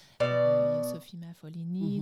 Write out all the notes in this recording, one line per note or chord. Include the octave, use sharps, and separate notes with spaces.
B2 D5